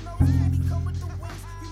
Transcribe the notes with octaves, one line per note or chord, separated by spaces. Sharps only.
F2 C3 C4 C#4